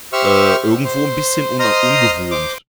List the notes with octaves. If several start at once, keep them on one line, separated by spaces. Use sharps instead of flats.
G4 C5 E5 C#6 E6 F6
C5
C5 D#5 A#5 C6 D#6 F6
C5 D6